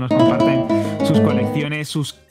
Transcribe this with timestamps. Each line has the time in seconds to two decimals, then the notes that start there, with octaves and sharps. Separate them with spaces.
0.11 D#2 D#4
0.19 E4
0.26 D#2 D#4
0.40 D#2 E4
0.55 D#2
0.69 G#2 E4
0.84 D#3 E4
0.99 G#2 C#4
1.14 G#2 A3
1.29 D#3 B3
1.43 D#3